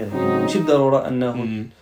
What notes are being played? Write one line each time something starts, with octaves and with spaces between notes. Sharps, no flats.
C#3 F#3 C4 D#4 F#4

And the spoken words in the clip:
يعني ماشي بالضرورة انه